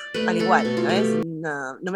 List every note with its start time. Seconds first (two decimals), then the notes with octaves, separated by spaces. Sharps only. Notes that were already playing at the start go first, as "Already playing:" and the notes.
Already playing: D5
0.14 A3 B4
0.39 A3 A4
0.59 A4
0.65 B2
0.77 F4
0.89 A3
0.96 G4